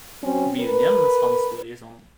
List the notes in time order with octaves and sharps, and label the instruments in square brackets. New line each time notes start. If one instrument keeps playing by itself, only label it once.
[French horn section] F#3 C4 C#4
A#4 B4